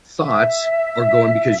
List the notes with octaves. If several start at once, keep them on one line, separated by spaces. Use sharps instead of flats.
E5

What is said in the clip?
thoughts are going because